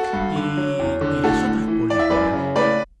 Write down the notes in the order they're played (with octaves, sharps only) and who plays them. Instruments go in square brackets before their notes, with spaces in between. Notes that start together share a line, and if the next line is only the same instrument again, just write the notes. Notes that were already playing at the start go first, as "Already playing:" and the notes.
Already playing: [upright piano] F#4 A4
G2
D3
F#3
E2
D3
A2 F#4 A4
A2
E3
E3 D5
E5
F#2 B4 D5
C#3
A2 B4 D5